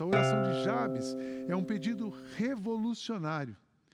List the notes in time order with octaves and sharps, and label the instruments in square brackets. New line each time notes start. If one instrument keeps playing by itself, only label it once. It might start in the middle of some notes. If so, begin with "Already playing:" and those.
[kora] C3 F5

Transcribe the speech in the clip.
A oração de Jabes é um pedido revolucionário.